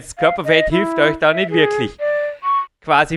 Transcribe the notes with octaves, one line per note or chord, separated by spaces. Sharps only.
F5
D#5
E4
E5
G#4
D5
C#6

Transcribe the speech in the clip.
das Körperfett hilft euch da nicht wirklich, quasi